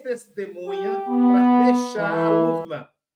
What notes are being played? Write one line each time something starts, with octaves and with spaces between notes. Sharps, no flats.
G4
B3
E3